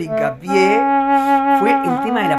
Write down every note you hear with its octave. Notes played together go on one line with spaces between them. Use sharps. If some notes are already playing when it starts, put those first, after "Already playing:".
A3
C#4
B3
C#4
B3
C#4